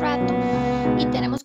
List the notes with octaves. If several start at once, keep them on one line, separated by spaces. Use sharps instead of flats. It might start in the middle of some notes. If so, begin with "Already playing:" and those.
Already playing: B1 B3
A#2 F#3 C#4
C#2
B2 G#3 D#4
B2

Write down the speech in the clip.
rato, y tenemos